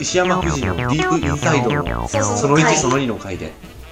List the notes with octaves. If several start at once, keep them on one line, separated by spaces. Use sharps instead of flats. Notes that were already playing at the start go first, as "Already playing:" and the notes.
F#3
D2
F#2
B2
F#4
E2
B2
D3
A#1
G#2
D#3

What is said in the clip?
石山富士のディープインサイドのその1その2の回で、